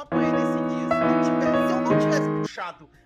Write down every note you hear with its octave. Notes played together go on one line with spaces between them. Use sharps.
E3 B3 D#4 C#5
D#5
C#5
E5
E3 B3 D#4 D#5
D#5
C#5
D#5
D#3 G#3 D#4 D#5